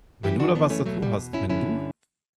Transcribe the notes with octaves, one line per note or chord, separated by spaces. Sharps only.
F#2 E3 E4 G4
D4 F#4
B3 D4
A3 C#4
E2 B2 F#3 A3
G3
C#4 E4
G2 D3 C#4 E4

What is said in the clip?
wenn du da was dazu hast, wenn du